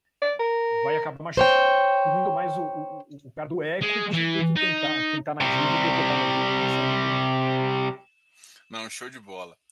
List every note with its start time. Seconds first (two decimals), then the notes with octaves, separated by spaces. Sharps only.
0.22 D5
0.40 A#4
1.37 C5 C#5 G5
3.82 G#3
4.13 E3
4.56 D#4
5.41 C3 G3